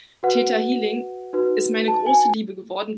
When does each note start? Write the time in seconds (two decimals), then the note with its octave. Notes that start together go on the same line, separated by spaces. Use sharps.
0.23 F#4 B4 F#5
1.33 D#4 F#4 B4
1.88 A5
2.06 G#5